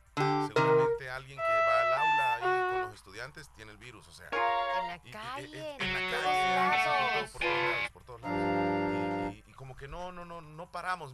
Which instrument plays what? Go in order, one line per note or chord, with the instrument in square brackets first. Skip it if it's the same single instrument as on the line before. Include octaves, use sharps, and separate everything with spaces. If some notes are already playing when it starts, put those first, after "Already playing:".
[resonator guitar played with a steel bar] D3 G4
[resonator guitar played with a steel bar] C3 D#3 [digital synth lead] A#4
[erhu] E5
A5
F#4
[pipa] F4 G#4 A#4 [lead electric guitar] C#5 [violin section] F5 A#5
[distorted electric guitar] F#3
[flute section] F#5 C#6
[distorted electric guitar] A3
[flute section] F4 B4 A5 [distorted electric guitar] D5 G#5
[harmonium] G2 F3 D4 F5 A#5